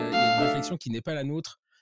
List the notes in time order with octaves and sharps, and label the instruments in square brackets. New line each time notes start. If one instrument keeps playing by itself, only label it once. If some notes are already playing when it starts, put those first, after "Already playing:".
Already playing: [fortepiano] A3 D4 A4 E5
[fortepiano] A3 [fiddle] F5
[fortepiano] D4 A4 E5